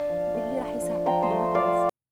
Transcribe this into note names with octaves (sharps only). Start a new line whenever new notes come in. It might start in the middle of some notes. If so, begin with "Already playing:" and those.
Already playing: D4 F5 A5
F3
A3
D4
F3
F3 G5 A#5
C5 D#5
A3
F4 D5 F5